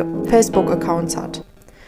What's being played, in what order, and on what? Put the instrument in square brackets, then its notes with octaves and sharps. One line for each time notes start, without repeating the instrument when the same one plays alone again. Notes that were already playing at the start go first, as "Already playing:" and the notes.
Already playing: [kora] E3
[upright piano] F#2 D#3 G#3 C4
[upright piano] F#2 D#3 G#3 C4 [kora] E3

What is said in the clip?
Facebook-Accounts hat.